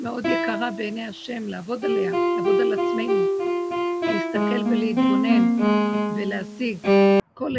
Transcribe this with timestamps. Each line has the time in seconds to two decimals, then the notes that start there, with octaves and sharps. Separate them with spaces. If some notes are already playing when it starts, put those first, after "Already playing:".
0.24 E4
1.82 G4
2.13 F4
2.45 G4
2.77 F4
3.08 G4
3.39 F4
3.71 F4
4.02 E4
4.34 G#3
4.65 A#3
4.97 C4
5.28 A#3
5.59 G#3
6.85 G3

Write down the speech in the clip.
מאוד יקרה בעיני השם לעבוד עליה, לעבוד על עצמנו, להסתכל ולהתבונן ולהשיג. כל